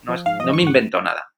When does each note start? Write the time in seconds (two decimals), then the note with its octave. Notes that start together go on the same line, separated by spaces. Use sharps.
0.09 F3
0.26 G#2 F5
0.40 F3 D#5
0.53 C#6
0.63 G#2 F#5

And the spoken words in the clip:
No, es, no me invento nada.